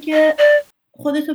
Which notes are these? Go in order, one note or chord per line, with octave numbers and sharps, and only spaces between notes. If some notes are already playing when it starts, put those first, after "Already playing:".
D#5
D5